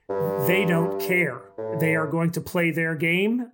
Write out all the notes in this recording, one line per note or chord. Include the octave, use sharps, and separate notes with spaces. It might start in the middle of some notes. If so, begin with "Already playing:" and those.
G2
A2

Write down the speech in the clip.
they don't care. They are going to play their game.